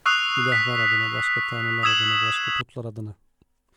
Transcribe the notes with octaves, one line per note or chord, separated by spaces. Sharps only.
C#6 D#6 E6 F#6 C7 F7
B6
D#6 E6 G#6 E7 F#7